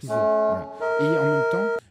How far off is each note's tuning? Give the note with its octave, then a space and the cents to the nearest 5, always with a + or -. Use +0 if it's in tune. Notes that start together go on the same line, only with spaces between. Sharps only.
A3 -35 C#4 +0
A#4 -5 E5 -45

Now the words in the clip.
Toujours. Voilà. Et en même temps,